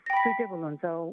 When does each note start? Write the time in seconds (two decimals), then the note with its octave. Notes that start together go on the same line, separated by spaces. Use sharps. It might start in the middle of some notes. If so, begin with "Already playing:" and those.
0.06 A#6
0.10 G5
0.13 B5
0.17 B6